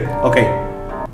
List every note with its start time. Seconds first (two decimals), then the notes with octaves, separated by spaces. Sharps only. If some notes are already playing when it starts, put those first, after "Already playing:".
0.04 D3 G3 A#4
0.46 A4
0.89 C3 D#3 G#3